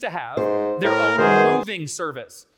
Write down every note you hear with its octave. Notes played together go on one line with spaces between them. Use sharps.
G#2 C5
A2 A#4
F#2 D#3 B3 G#4 C5